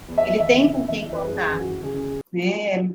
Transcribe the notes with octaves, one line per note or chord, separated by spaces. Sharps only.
E2
E5
E2
E3 E5
C#3
E2
E3 E5
E3
B4
F#2 G#4
F#2 G#4
E3
F#4
E3
C#3 G#4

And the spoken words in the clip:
Ele tem com quem contar, né?